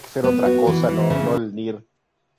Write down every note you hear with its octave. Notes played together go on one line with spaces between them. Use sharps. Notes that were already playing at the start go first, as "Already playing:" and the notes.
B3
F#4
E3
E3
C#3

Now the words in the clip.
que ser otra cosa, no, no el NIR